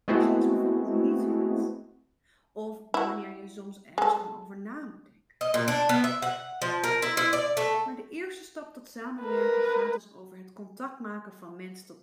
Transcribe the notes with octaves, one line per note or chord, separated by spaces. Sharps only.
G#3 A3 B3 C4 E4 F#4
E4 F#4
G#3 A4
D#5
A#2
D4
B3
E5
F#5
F3
A#4
E4
E4
D5
A3
A#4 B4